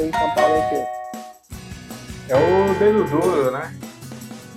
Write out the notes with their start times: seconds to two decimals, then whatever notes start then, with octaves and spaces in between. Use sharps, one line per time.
0.13 F5 A#5
0.37 F#4 D#5
2.35 F#1 A4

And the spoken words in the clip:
aí em São Paulo é o quê? É o dedo duro, né?